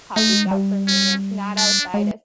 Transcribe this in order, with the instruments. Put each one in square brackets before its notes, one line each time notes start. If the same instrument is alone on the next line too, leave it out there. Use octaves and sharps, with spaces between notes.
[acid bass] A3 [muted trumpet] D#4
[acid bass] G#3
F#3
G3
[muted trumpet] C#4
D4
[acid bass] G#3